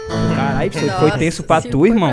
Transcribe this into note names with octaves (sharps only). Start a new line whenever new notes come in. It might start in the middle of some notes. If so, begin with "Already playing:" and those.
Already playing: A4
A1 A2 E3
A#4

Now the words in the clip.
Eu, caralho, foi tenso pra tu, irmão?